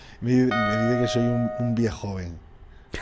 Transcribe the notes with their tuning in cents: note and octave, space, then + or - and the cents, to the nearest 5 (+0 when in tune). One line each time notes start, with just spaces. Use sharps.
D#5 +0 F#5 -20